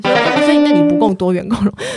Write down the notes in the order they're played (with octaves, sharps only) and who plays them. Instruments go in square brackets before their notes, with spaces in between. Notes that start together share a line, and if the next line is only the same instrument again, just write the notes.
[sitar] G3
A#3
B3
D4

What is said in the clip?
说哎、欸、你所以那你不够多元共融，